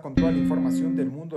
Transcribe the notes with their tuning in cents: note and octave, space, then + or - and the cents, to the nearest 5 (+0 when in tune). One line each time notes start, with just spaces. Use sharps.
F3 +30 C4 +15